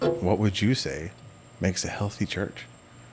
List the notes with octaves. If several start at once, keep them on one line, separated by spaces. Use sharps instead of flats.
E3 F3 A3 C4